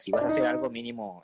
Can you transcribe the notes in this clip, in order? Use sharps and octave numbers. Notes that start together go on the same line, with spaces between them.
D5
D4
D#4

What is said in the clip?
si vas a hacer algo mínimo,